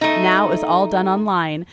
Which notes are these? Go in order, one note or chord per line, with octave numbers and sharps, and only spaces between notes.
A3 D#4